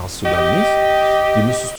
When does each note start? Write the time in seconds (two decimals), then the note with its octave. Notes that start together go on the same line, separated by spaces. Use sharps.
0.24 G4 D#5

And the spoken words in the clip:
hast du dann nicht. Die müsstest